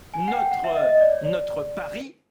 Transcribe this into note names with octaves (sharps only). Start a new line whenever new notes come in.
G#5
F#5
G5
F#5
E5
D#5
D#5
D5
C#5
D5